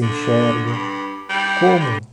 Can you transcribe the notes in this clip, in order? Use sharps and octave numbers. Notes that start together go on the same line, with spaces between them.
D3
G2
G3
D3